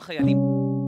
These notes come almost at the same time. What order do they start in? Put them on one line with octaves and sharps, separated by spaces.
C#4 C3 G3